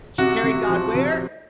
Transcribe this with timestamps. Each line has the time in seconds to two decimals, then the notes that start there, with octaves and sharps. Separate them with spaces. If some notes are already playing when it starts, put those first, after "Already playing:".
0.18 C3 F#4
0.44 C3
0.69 F3
0.95 C3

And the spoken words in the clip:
She carried God where?